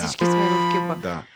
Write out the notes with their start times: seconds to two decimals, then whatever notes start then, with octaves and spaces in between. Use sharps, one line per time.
0.21 F3 B5